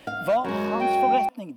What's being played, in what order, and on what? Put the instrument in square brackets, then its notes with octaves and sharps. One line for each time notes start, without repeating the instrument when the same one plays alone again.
[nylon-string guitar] F5
[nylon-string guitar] F#2 G#3 [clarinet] F#4
[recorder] G5